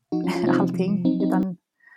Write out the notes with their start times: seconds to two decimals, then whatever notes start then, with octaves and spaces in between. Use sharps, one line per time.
0.12 F3 D#4 F#4
0.24 C#4 F4
0.28 F3
0.35 C#4 F4
0.43 C3 C4 D#4
0.58 F3
0.74 F3
0.89 F3
1.05 F#3 C4 D#4
1.20 C4 D#4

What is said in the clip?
allting. Utan